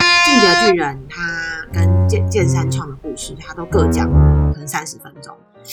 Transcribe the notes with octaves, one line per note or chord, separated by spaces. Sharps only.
F4
F#2
C3
E2
D2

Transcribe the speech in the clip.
《进击的巨人》，他跟剑剑三创的故事，他都各讲了可能三十分钟，